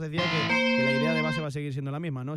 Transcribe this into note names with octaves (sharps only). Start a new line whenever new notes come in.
E3 C6
A#3 C5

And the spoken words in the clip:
decía que, que, la idea de base va a seguir siendo la misma, ¿no?